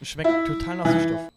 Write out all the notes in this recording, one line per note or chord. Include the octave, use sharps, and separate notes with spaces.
E4
E3